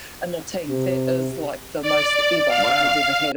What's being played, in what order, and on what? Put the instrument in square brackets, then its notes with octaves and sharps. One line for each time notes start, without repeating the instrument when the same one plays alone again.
[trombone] C3
[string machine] D5
F5